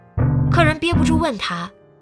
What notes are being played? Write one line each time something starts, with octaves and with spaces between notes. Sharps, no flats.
D#1 B2 D3
F#1 F2 B3